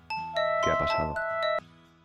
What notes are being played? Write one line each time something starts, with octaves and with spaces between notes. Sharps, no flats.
A5
D#5 E5
C6
A5
E5 F#6
D#5